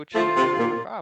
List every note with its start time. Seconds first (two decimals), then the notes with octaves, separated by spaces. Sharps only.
0.15 F3 A3 F4
0.36 C3
0.58 A#2